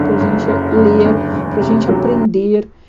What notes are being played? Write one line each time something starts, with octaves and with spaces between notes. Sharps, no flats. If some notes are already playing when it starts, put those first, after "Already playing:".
Already playing: F#1 F#2 D3
F#1
F#2
F#1
D2
E1
C3
F#3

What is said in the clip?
para a gente ler, para a gente aprender,